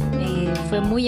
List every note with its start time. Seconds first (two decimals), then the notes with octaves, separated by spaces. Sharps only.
0.02 A#2
0.13 C4
0.24 B2
0.35 F3
0.46 E3